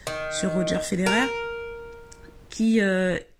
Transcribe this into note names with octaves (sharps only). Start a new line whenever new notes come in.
D#3
A#4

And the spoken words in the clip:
sur Roger Federer qui euh,